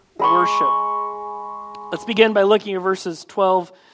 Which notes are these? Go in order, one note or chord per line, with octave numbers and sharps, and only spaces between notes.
G#3 B5 C#6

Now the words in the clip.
worship. Let's begin by looking at verses 12